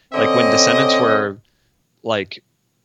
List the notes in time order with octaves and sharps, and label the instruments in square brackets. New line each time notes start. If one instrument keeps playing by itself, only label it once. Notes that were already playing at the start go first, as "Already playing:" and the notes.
[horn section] D3 C4 C#4 D#5